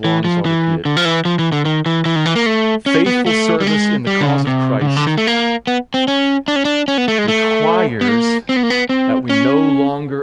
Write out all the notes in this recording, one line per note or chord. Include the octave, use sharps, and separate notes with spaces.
E3
F3
E3
D3
F3
E3
F3
E3
D3
D#3
E3
E3
D#3
E3
A#3
A3
C#4
B3
A3
G3
G#3
G3
D3
C#3
C3
D3
C#3
D3
D#3
A3
A#3
B3
C4
C#4
D4
C#4
D4
C#4
B3
A3
G#3
A3
B3
A#3
C4
B3
A#3
B3
C4
C#4